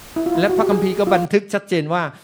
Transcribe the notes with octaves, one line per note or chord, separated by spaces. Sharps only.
E4
F4
E4
F#4
G4
G#4
F4